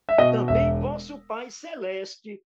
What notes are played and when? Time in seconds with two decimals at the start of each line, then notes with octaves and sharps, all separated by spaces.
0.09 E5
0.18 B2 D#5
0.48 E1 E5